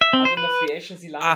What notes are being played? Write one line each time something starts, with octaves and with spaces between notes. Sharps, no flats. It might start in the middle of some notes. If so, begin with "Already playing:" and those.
E5
C4
C5
B4